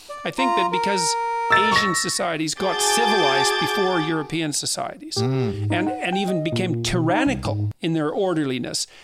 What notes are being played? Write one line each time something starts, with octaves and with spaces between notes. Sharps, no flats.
D5
F4 A#5
A#4
E6 A6
C#6 A#6
F#4 G#4 A5 D6 G6 A6
G4
G4
G#2
D#4
F#5
G5
D#5
A#2
B2
D#4
C2
G#2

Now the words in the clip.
I think that because Asian societies got civilized before European societies mm. and, and even became tyrannical in their orderliness,